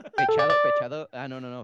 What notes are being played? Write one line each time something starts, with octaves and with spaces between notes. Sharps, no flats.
G5
A4
D5
D5